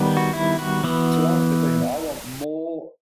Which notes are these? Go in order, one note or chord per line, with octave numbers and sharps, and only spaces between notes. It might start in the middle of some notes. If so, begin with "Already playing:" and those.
Already playing: D#3 G3 B3
F#4
E4
F#4
E3 B3